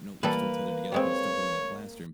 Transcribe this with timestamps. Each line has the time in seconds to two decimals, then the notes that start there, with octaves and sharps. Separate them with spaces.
0.23 E3 G3 A#3 A4 B4
0.92 G3 G#3 C4 C#5